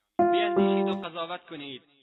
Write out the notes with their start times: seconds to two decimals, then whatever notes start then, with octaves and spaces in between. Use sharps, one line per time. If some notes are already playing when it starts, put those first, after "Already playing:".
0.19 F4
0.56 G3